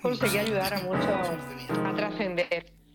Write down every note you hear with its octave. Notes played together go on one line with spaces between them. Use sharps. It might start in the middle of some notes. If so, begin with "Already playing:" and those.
C#2 F6
D2 D#3 F3 G#3 B3 C#4
B3 B4
D#3 F3 G#3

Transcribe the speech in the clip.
conseguía ayudar a muchos a trascender.